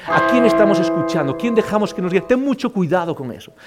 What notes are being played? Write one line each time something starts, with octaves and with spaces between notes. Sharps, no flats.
E3 G#4 C5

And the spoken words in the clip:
¿A quién estamos escuchando? ¿Quién dejamos que nos guíe? Ten mucho cuidado con eso.